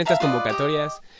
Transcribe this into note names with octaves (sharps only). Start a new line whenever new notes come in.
E5 F5 A5 A#5
F4 B4 D5 D#5
G4 D#5